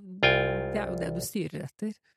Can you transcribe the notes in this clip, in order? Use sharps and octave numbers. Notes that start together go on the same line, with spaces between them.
C2 F4 G5 G#5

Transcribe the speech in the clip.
det, er jo det du styrer etter.